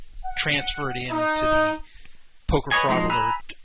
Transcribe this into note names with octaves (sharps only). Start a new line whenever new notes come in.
F#5
D#4
B4 C#5 D#5 G#5
F3 F#3 G#3 D#4
G#5 A#5 B5 E6 F#6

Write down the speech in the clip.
transfer it in to the poker fraud alert